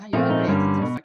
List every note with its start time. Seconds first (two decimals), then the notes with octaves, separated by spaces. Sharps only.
0.13 A#2 F3 A3 C4 D#4
0.30 D#4
0.47 G2 D3 G3 A#3 C#4
0.82 B2